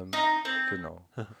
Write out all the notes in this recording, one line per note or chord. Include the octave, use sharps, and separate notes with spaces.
D#4
C4